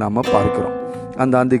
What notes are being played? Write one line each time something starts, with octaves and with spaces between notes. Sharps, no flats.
B3 C4 C5 D5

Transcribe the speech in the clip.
நம்ம பார்க்கிறோம். அந்த அந்தி